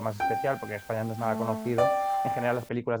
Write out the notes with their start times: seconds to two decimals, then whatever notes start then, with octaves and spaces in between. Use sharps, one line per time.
0.20 G5
1.20 A3
1.78 D5 G5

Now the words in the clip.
más especial, porque en España no es nada conocido, en general las películas